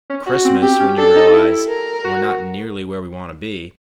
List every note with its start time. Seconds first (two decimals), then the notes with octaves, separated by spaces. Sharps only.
0.10 C#4
0.26 F#4
0.45 C4
0.62 C4 G4
0.80 C#4
0.98 D4 A4
1.16 D#4
1.33 E4
1.69 A#4
2.04 F#4